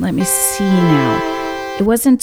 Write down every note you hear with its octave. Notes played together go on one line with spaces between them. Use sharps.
G4 C5
E4 A4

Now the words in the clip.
let me see now. It wasn't